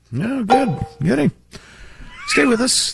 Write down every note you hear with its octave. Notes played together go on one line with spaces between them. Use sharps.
A#4 B4 G5